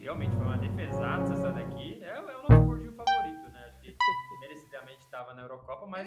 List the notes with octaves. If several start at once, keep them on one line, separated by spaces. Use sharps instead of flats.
F1 G2 A#2 F#3 B3
A1 C#3 F3 F#3 C#4
A#1 A#2 D#3
G5
B5